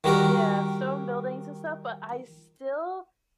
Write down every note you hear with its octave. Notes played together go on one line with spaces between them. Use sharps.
D#3 G3 F#4 A#4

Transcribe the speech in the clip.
yeah stone buildings and stuff. But I still